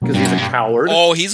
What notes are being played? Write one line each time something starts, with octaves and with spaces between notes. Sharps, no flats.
B2 F#3 A#3 C#4
G2
F#2
G2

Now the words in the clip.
because he's a coward. Oh, he's